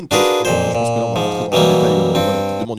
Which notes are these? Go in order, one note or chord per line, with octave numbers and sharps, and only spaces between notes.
D4 F4 F#4 G#4 A#4 B4
F2 A#2 C5
A#2
G#2 F3
B2 E3 F#3 G3 A#3
G2 C4